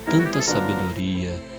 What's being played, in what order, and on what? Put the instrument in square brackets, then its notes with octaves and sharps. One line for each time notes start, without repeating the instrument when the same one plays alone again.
[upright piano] G3 B3 E4 [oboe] A#4
[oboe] F#4
G4
G#4
A4
[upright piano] D3 F#3 B3 D4 F4 [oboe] A#4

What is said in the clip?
tanta sabedoria,